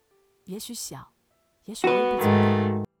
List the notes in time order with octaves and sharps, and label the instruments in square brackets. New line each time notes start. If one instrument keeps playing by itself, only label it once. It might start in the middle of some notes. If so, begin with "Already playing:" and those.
[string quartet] B3 [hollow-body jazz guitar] F#4 B4
[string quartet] G#2 D#3 A3